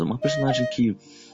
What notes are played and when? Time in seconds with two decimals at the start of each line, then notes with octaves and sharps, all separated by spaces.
0.22 D#5
0.47 G5
0.50 D#5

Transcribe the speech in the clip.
uma personagem que,